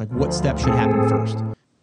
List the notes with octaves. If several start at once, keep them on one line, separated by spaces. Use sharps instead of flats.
D2 F3
A2 C4 G#4 A4